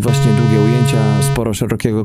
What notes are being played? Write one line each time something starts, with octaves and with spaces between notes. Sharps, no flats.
C#3